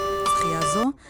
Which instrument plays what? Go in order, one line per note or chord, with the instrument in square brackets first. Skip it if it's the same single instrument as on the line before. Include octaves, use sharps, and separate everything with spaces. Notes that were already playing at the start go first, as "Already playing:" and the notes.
Already playing: [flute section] G4 [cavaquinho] D5
[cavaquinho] D6
D5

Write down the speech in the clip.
זכייה זו